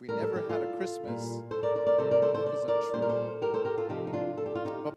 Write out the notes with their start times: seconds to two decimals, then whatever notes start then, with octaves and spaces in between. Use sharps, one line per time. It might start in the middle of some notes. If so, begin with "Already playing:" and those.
0.08 A2 G3 A#4
0.22 A4
0.36 G4
0.49 F4 A4
1.03 A#2 G3
1.51 A4 C5
1.63 A#4 D5
1.75 A#4 D5
1.87 A#4 D5
1.98 C3 D#3 G3 A4 C5
2.11 A#4 D5
2.22 A4 C5
2.34 A4 C5
2.46 D5
2.68 A#4 D5
2.94 A#2 G3 C5
3.02 A#4
3.09 A4 C5
3.42 G4 A#4
3.54 A4 C5
3.65 G4 A#4
3.77 F4 A4
3.89 C3 F3 D#4 G4
4.07 D#4
4.13 D4 F4
4.37 A4
4.46 G4
4.55 F4
4.65 D#4 G4